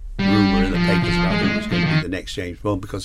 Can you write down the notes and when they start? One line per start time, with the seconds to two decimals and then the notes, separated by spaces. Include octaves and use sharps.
0.19 G3
0.75 F3
1.03 F3
1.30 G#3
1.44 G#3
1.72 F3
1.86 D#3